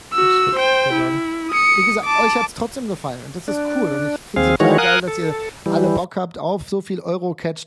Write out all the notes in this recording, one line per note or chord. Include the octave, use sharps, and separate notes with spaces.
F#4 E6
C5 G5
E4
D#6 C#7
A5 D6
D4
D#2 C4 G#4 F5
D#3 E3 G#3 F#4 C#5
A#4 F5 F#5 G#5 D#6 F#6
A4
E3 G3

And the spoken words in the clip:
das würde ich auch so sagen wie gesagt, euch hat's trotzdem gefallen und das ist cool und ich finde es total geil, dass ihr alle Bock habt auf so viel Eurocatch.